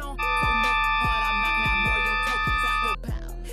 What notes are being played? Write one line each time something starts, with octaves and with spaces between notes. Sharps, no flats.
A5 D6 D#6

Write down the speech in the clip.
on so much hard. I'm knocking out Mario tokens. Yo, pal,